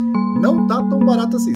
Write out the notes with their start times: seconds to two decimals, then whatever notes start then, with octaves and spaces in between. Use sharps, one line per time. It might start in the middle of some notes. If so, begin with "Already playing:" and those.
Already playing: A#3
0.15 G3 C6
0.36 A#3
0.58 G3
0.80 G3
1.01 A#3